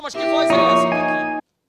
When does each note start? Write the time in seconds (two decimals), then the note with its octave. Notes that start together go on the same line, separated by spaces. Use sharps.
0.15 E4 G4 A#4 E5
0.50 F3 A#3 D#4 C#5 C#6 A#6
0.92 D#4 D#5 G#5